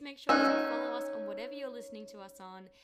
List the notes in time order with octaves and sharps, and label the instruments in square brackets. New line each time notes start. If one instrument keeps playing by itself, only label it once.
[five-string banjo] C#4 D#4 [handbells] E6 F#6